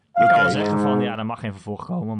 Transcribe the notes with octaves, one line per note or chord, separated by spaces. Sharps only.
F5
G#2